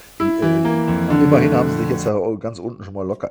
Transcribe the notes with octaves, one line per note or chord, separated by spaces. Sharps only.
E4
E3
A#3
F2
D3
A3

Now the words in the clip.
die, äh, immerhin haben sie sich jetzt da ganz unten schon mal locker.